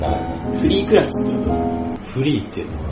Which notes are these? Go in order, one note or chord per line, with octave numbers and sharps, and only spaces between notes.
E2 F#5
B2 G#3 C4
E2
B2 G#3 C4
E2 F5